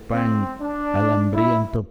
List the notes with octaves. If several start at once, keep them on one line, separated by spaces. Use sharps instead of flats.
C4
D4
E4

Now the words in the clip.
pan al hambriento